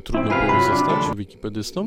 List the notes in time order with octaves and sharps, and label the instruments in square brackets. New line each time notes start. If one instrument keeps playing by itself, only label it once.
[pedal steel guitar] C4 E4
[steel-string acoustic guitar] C3 F4 [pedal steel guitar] G#4 B4 F5
[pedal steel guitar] F#3 [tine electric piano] B5
[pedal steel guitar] D4
[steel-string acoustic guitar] D2 G#3 A4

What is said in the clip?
Trudno było zostać wikipedystą?